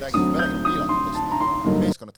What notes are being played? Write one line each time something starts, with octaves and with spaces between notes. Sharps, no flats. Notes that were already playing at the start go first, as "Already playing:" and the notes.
D2 D3 F#3 C4 D#6
G6
D#6
C6
A5
A#5
C6
G2 D3 F#3 A#3 D#4